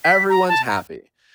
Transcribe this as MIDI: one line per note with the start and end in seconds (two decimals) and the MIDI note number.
0.04 0.23 95
0.29 0.44 82
0.48 0.62 81
0.68 0.79 82